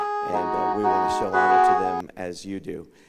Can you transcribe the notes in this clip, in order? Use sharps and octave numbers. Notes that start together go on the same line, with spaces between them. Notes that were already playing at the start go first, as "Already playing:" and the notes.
Already playing: G#4
G#3 B3 D#4 F#4 G#4
G#3 B3 D#4 F#4
B3 F#4 G#4 B4
G#4
G#4
B3